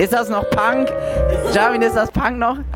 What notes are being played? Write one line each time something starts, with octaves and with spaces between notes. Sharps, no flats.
B4 C#5
C5 D5
C#5 D#5
C#5 D#5
C5 D5
G#4 A#4
G4 A4
F#4